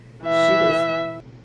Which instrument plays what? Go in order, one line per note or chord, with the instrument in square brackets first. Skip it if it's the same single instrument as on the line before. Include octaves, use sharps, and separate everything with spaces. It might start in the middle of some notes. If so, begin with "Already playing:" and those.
[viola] E3 E5